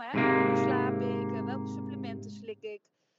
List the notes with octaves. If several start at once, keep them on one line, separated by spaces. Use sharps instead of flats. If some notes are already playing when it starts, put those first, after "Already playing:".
G#2 C3 A#3